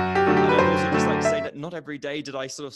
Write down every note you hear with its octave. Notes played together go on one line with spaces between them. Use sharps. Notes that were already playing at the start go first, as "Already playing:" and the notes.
Already playing: F#2 F#4
G4
D3 F#3 A3
G4
B4
F#2 C5
D3 F#3 A3
E5